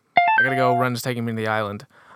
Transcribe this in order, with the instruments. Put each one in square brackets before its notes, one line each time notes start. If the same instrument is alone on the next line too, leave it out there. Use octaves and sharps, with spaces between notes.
[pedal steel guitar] F5
A5
G6
F5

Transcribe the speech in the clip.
I gotta go. Ren's taking me to the island,"